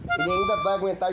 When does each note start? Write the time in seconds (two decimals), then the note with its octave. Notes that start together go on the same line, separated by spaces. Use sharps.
0.08 F5
0.19 F5
0.29 D6